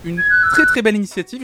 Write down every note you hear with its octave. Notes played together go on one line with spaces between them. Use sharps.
G#6
F#6
E6
F#6